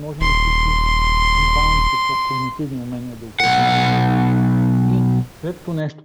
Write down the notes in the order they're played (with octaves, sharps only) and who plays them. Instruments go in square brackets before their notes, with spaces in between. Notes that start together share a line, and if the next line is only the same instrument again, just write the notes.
[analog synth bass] D#1 [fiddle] C6
[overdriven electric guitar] B1 F#5